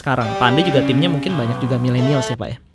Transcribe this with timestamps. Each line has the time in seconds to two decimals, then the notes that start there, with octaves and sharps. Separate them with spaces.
0.22 G4 D5
0.64 C#3
1.30 B1
1.99 A4 E5